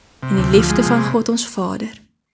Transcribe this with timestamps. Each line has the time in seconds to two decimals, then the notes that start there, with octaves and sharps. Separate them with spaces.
0.23 C3
0.38 D2
0.54 F3
0.70 G#3
0.86 C3